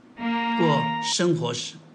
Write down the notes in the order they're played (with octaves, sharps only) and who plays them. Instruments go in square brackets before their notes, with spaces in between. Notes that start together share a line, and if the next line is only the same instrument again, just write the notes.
[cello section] A#3 [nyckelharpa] A#5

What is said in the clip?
过生活时，